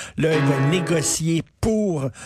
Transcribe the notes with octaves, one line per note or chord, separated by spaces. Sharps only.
A#2 C#3 E3